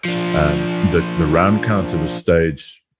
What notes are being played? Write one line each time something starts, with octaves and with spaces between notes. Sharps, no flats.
F3 D4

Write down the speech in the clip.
um, the the round count of a stage